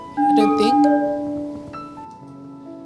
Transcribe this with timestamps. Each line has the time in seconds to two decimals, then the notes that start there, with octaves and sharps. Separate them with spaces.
0.17 D4
0.40 A4
0.63 D4
0.84 D5